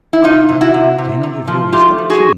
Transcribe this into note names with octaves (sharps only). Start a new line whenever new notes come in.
E4
C3 D#4 F4
C3
E4 F#4
C3
C3
C3
F3
A3 F4 G4
F3
F#4 G#4